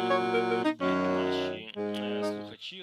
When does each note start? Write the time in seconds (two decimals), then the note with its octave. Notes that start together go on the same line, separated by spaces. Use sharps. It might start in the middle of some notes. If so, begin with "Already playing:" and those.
Already playing: A#2 F#3
0.11 C#5
0.34 A#4
0.50 A#4
0.65 D#4
0.82 F#2 D#3 F#3 C#4
1.75 G#2 G#3
2.23 D#4